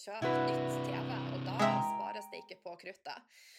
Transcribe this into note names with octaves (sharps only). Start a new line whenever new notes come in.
C3 D4 E4 F#4 B4
G#3 E5 G5 A#5